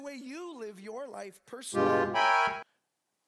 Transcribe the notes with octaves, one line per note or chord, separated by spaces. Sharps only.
G2 B2 G#3 F4 G4
A#4 C#5 E5 G5 G#5 B5